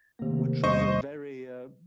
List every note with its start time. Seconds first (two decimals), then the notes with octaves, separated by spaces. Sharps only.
0.19 C3 D#3 A3 A#3
0.64 E2 G3 C5 D#5 C#6